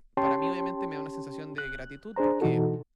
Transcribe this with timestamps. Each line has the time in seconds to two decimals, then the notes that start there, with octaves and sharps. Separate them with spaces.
0.17 C#4 G4 C#5 G5 A5 C6
1.58 F#6
2.16 D4 G#4 C5 A#5
2.41 B2 E3 D#4 F#4 A4